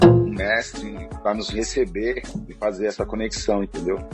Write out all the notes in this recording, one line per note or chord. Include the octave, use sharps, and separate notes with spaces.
C#2 A#2 E3 F3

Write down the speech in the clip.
um mestre para nos receber e fazer essa conexão, entendeu?